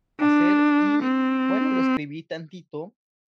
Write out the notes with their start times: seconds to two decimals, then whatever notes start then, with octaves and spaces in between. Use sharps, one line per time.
0.20 D4
1.03 C4